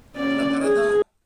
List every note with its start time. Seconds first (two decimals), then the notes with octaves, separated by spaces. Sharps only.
0.16 C#4 D5
0.62 G#4